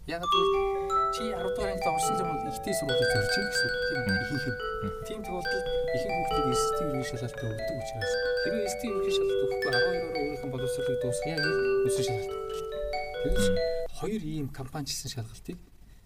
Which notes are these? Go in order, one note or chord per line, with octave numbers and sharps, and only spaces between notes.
D6
G4 C#6
G5
C#5
E6
E5
B4
B4
E5
G5
A4
G5
C#5
E5
B4 F#6
G6
F#5
F#6
F#5 G6
F#6
B4 G6
F#6
B4
G6
F#5 F#6
G6
F#5
F#6
B4 G6
F#6
A4
A4
E5
G5
B4 G6
B4
E5
G5
A4
A4
D5
F#5
C#5
C#5
E5
G5
B4 A6
G6
B4 F#6
G6
D5
F#5
G4
G4
B4
F#5
A6
B4 G6
F#5
F#5
B4
B4
B4
D5
F#5
G6
G4 F#6
G4
D5
F#5
A4
A4
D5
F#5
B4
B4
E5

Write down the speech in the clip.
Ягаад гэвэл чи 10 дугаар ангид орсон юм бол ихтэй сургуулийг зорж ийн гэсэн үг. Тийм үү? Ихэнх нь. Тийм тохиолдолд ихэнх хүүхдүүд эсэлтийн ерөнхий шалгалт өгдөг учраас хэрвээ эсэлтийн ерөнхий шалгалт өгөхгүй 12-оор өөрийнх нь боловсролыг дуусгая гэвэл улсын шалгалт өгөх хэрэгтэй. Тэгээс хоёр ийм компаничлсан шалгалтыг